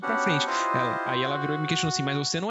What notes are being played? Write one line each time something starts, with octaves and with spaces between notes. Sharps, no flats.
B3 C#4 D4 F#4 G4 F#5
E4 F4 G4 C5 D#5
F#4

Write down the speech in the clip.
pra frente. Ela, aí ela virou e me questionou assim, mas você não